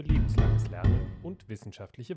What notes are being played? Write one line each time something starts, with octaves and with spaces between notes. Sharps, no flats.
A2
G#2
A2
F#2